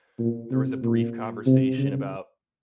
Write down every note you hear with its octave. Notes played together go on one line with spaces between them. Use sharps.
A#2
C3
A#2
C3
C#3